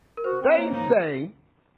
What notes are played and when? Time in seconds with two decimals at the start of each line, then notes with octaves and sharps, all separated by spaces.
0.17 A#4
0.24 F#4 C5
0.40 C4
0.55 A#3 C#5
0.71 D#4